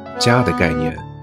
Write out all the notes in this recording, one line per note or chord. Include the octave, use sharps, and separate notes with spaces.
B3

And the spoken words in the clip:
家的概念